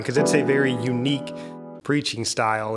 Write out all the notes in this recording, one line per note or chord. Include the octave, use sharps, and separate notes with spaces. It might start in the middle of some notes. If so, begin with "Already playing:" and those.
E3 G3 G#3 B3 D4 F#4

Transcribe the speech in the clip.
Because it's a very unique preaching style.